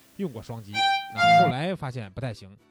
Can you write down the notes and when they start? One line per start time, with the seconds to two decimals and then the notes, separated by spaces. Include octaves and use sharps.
0.75 G5
1.19 A2 E3 F5